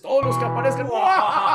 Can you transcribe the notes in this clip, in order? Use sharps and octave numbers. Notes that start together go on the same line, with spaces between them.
B2 E3 C#6